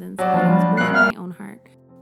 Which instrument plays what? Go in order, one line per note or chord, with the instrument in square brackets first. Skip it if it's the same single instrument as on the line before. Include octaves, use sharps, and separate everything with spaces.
[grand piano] F#3 F#4 D5
[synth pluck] F3 [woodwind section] A#3 D4 F4
[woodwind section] G3
[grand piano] A#1 A#3 C7 [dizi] F#6
[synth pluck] E5 [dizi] F6